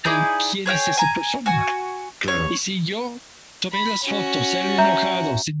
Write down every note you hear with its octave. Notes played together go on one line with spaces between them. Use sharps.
D#4 E4 G#4 D5
G#4 C#5 F#5 G5
G#5 A#5
F#4 G#5
C#5
B5
C#4 F#4
E5 A#5 G6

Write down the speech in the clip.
el quién es esa persona. claro. Y si yo tomé las fotos, él enojado, en